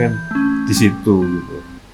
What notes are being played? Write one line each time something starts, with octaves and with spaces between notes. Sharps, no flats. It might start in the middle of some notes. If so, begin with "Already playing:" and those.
Already playing: E3 G6
A3 C#4
G3
C4